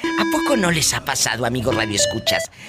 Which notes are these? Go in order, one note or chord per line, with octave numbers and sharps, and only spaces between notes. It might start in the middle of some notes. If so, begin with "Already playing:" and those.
E4
E4
D5
E5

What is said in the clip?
¿A poco no les ha pasado, amigos Radio Escuchas?